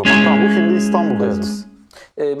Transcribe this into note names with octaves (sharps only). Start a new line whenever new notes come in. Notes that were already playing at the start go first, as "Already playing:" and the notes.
G#3 C#4 E4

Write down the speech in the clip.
o zaman. Tamam bu filmde İstanbul'dayız Evet. biz. Ee,